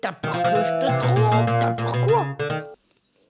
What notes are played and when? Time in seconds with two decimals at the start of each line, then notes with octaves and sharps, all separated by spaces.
0.24 D#3
0.34 F3
0.44 F3
0.55 E3
0.89 C3
1.03 B2
1.16 A#2
1.32 A#2
1.47 A#2
1.78 A#2
1.94 B2
2.08 C#3
2.39 D3
2.50 D#3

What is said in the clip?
T'as peur que je te trompe? T'as peur quoi?